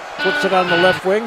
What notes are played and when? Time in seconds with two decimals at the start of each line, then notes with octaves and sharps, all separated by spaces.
0.19 D4 F#6
0.53 C5 E6
0.68 D#3 A4 F#6